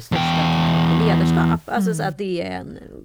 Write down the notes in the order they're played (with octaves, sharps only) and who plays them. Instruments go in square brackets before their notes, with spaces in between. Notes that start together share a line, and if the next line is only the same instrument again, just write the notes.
[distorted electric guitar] E2 G5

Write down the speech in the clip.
största tecknet på ledarskap. Alltså så att det är en,